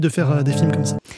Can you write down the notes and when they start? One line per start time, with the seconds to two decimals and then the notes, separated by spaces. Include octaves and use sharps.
0.17 C3
0.47 G#2 D3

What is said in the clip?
de faire euh, des films comme ça.